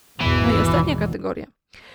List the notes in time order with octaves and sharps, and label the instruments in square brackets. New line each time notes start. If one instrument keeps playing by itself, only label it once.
[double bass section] G#1 E2 B2 [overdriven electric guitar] E3